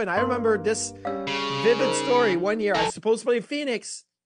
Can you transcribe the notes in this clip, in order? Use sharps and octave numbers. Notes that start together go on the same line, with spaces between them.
G2 A#3 A#4 C6
G3 C#4 F5 E6
C#3
D#4 A#4 C5
F#1 F#3 D#4 A4 G#5 A5